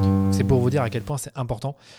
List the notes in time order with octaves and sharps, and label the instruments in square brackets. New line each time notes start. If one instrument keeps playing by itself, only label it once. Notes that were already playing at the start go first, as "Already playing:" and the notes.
Already playing: [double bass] G2